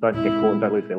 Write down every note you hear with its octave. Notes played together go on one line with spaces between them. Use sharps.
A#2 G#3 C4 E4